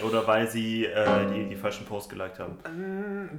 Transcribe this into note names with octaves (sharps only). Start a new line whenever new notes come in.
G2 C4 C#4